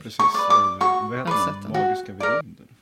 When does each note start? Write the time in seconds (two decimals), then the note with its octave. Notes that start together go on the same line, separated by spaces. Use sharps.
0.19 C#6
0.34 B4 D5
0.50 D6
0.81 F#4 C#6
1.27 B4 D5
1.74 F#4
2.20 A#4 D5